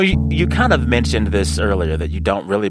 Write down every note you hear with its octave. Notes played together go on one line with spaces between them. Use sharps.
D#2 C#3 A3